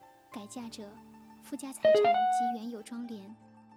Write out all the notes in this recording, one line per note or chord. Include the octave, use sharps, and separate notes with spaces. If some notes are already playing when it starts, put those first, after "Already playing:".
D#5
G#4
F5
F#5